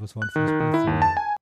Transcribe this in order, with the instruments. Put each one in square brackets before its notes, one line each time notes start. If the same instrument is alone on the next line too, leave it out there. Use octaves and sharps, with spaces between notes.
[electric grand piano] F#6
D#3
D#3
D#3
E4
D#2
A5
G#5